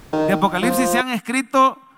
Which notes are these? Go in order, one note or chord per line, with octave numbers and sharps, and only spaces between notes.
D#3
F3